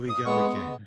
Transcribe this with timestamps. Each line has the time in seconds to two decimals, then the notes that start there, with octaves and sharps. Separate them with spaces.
0.09 D#6
0.25 G#3 B3 C#6